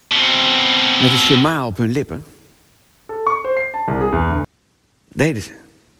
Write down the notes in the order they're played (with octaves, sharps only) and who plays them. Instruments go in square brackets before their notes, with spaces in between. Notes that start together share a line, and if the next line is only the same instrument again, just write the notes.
[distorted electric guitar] B2 C4
[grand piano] A4
C#6
C5
C7
A5
C2
G#4
E2
D2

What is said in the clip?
met een shema op hun lippen. Deden ze.